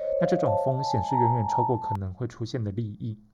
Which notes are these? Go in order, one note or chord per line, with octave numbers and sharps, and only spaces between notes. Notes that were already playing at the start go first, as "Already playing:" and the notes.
Already playing: C5 C#5 D#5
F5
A5
A5
A5
G#5
A5
A#5
A5